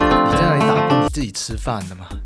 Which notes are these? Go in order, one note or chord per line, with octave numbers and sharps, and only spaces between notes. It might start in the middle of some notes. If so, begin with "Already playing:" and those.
Already playing: F3 A3 D4 F4 G4
C4
D3 C4
A3
F3 A3
D4